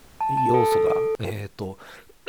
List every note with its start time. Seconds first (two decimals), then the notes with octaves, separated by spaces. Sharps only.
0.21 A5
0.37 A5
0.54 A4
0.72 A4
0.89 A4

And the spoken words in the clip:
要素が、えっ、ー、と、